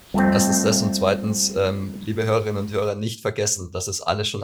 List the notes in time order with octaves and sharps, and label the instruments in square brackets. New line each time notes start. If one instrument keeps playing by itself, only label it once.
[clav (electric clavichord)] F2 A3 C4 [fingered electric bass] G3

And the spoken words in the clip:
Erstens das und zweitens, ähm, liebe Hörerinnen und Hörer, nicht vergessen, das ist alles schon